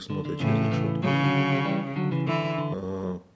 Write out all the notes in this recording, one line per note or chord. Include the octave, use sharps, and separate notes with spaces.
D3
D3
A2 C#3 E3
C#3 E3
C#3 F#3
E3
D3 F#3
E3 G3
D3 F#3
C#3 E3
D3 E3
D3